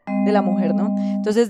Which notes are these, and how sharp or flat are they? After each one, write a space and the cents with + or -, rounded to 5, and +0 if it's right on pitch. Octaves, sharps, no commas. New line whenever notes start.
G3 +35 C4 -35 D#5 +0